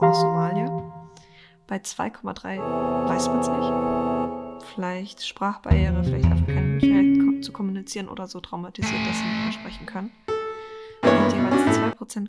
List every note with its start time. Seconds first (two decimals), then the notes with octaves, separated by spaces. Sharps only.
0.01 E3 G4 F5 A#5 C6
2.56 E2 C3 E3 G#4 A4 C#5
5.71 D#2
5.87 F3
6.06 C3
6.23 E2
6.48 C#3
6.83 C#4
8.82 A3 G#5
10.28 A4
11.03 G2 E3 A#3 B3 E4 C#5
11.38 B2
11.51 C#4 D4 F#4
11.67 A2 A4